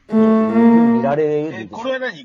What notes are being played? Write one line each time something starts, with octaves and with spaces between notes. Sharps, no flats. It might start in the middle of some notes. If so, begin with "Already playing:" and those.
A3
A#3